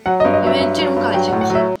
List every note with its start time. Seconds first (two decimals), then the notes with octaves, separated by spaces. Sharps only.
0.06 F#3 F#5
0.20 D#5
0.25 G2
0.33 D#5
0.42 F#3 E5
0.60 G2 E5
0.78 F#3
0.96 G2
1.14 F#3 G5
1.28 F#5
1.32 A2
1.41 F#5
1.50 F#3 E5